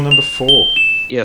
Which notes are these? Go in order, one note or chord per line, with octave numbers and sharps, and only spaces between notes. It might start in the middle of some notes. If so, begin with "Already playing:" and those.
F7
G7
E7